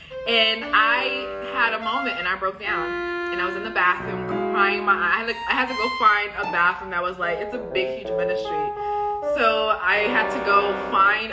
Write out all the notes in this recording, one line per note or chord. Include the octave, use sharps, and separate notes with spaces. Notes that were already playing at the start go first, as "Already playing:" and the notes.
C5
D4
G2
F5
F4 B6
B1 F#4 G6
G#3 E4 F5
A#5
C6
A5
G#3
E2
C3
A2
G#4
G#4
D4
D4
G#1 G2 C3 D#3 F#3 G3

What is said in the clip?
And I had a moment, and I broke down. And I was in the bathroom crying my I had to, I had to go find a bathroom that was like it's a big huge ministry. So I had to go find